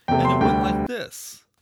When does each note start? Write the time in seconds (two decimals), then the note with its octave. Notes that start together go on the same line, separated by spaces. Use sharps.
0.08 E2 C3 A3 G5
0.25 C6
0.41 D2 D3 G3 G5